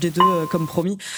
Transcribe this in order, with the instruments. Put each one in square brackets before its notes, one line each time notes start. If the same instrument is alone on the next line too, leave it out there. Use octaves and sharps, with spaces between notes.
[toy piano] C6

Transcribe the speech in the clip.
des deux euh, comme promis.